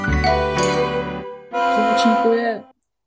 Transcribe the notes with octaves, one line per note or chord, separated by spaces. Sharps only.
G4 B4 E5 F#5
C4 F4 B4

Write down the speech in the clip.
Tlumočníku je